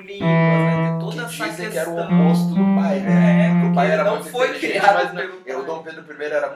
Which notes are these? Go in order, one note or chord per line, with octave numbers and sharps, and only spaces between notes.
E3
F3
G3
F3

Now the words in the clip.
línguas, né? Ter toda que essa dizem questão. que era o oposto do pai, né? É, porque, porque o pai era muito inteligente, mas não, o Dom Pedro I era